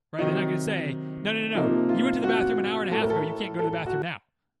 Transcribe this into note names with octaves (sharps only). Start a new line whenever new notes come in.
C3 D#3 F#3 D#4
C3 F3 A#3 D#4
F4
F#4
A2 A3 A4
A#4
A4
A4
F#4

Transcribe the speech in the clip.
right? They're not going to say, no, no, no, no, you went to the bathroom an hour and a half ago, you can't go to the bathroom now,